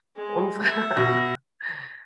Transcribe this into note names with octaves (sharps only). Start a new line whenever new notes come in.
G#3
E5 F#5
B2 A#6